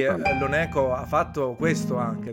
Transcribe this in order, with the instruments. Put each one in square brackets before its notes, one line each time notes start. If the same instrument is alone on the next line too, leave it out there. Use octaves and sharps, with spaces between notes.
[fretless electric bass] A#1 E2 G3 [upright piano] G5 D7 D#7
[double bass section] A2 G#3 [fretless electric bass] E3 F#3 A#3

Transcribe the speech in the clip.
eh, l'Oneco ha fatto questo anche